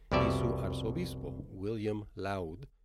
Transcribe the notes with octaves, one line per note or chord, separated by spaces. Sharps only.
C2 F2 B2 G4 D5 E5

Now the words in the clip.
y su arzobispo, William Laud.